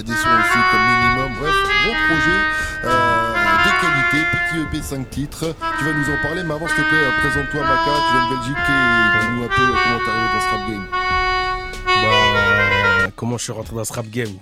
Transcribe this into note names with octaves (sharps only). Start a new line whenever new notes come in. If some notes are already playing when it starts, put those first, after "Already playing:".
D#4
E4
F4
F#4
G4
G#4
D#4
E4
F4
E4
F4
F#4
F4
E4
D#4
D#4
E4
F4
G4
F#4
F#4
F#4
F#4
B4
A#4
C5
B4
A#4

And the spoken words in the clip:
a des sons aussi comme Minimum. Bref, gros projet de qualité, petit EP 5 titres. Tu vas nous en parler mais avant s'il te plaît, présente-toi Maca. Tu viens de Belgique et dis-nous un peu comment t'es arrivé dans ce rap game. Bah, comment je suis rentré dans ce rap game?